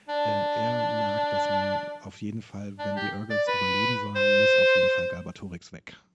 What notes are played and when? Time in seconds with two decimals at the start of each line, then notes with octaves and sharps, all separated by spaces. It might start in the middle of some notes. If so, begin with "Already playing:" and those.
0.09 D4
2.79 D4
2.97 G4
3.30 D5
3.48 B4
4.16 C5